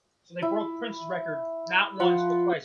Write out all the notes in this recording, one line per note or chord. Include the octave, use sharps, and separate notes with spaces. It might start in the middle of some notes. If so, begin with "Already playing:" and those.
E4
F3 F#5 C6